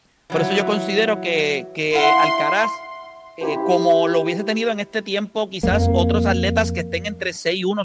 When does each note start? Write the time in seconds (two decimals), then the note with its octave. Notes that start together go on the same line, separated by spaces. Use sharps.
0.30 E3 F#3
1.93 E4 F5 F#5 C6
3.41 E4 G4 C5
5.63 F2 A#3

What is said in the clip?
por eso yo considero que, que Alcaraz, eh, como lo hubiese tenido en este tiempo, quizás otros atletas que estén entre 6'1,